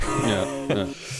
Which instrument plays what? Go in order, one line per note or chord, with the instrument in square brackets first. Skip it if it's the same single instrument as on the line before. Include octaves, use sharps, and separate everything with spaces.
[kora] C#3 D#4 F4 D#5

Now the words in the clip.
Ja, ja.